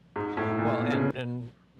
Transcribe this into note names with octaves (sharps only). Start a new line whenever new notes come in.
G#2
A2
A#2
B2
C#3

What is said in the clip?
Well, and and